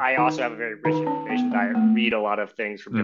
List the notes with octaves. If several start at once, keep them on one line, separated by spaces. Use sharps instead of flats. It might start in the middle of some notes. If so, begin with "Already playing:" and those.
D#3 D#4
D#3 D#4
C#4
B3
A#3
A3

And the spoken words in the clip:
i also have a very rich information diet read a lot of things from mm-hmm.